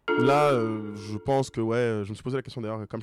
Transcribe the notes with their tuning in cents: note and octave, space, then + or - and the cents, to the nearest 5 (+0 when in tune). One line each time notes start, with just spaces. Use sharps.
D4 +0 F4 +5 A4 +0